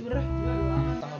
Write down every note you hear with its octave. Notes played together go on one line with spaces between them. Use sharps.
C2 E4
C2
C2
C2
C#3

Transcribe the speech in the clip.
sebenarnya? Tanggal